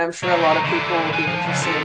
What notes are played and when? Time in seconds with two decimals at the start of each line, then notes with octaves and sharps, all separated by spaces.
0.23 F#3 D#4
0.64 D3 E3
1.13 B4 G#5
1.27 F3
1.47 C#2
1.62 F4 A4